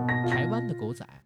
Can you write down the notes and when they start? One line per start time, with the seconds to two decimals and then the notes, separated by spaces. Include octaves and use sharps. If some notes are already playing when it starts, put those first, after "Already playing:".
Already playing: B2 A#3
0.09 A#6
0.24 F4
0.32 A#6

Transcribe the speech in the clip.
台湾的狗仔